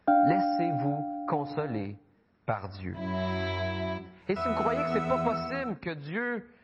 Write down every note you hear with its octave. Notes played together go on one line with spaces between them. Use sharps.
D4 F5 G5
F#2 E4
E2 B3 E5 F#5 E6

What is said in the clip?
Laissez-vous consoler par Dieu. Et si vous croyez que ce n'est pas possible que Dieu